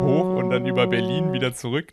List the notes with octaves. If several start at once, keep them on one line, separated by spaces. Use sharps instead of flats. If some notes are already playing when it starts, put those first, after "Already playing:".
Already playing: F#3
F#3